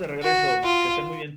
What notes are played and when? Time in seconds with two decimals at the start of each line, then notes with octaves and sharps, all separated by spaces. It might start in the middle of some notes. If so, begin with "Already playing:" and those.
0.23 F#4
0.63 F4